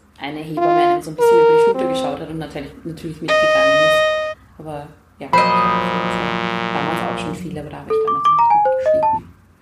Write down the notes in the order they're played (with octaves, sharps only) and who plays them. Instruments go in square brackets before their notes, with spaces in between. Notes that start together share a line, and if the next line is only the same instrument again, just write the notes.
[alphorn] F4
A#4
C4
[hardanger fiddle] D#5
[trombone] A#2 [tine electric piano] F3 F#3 [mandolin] C5 D#5 [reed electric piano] B5
[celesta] A4
D6
D6
A#5
G#5
C5
D#5
A5